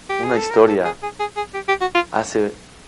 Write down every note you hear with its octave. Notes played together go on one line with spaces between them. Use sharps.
G4
G#4
A4
A#4
A4
G#4
G#4
G#4
G#4
G4
G4
F#4
F4